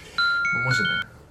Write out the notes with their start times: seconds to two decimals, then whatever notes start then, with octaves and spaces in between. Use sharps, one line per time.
0.18 F6
0.45 C#7
0.71 F#6
0.85 G7